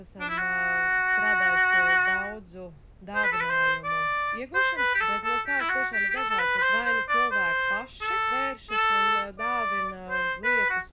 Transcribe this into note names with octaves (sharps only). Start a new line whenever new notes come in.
D4
E4
F#4
C5
B4
A4
B4
C5
D5
C5
B4
G4
A4
A4
G4
E4
F#4
G4
G4
A4
A4
B4
B4
C5
C5
D5
C5
A4
A4
D5
C5
B4
F#4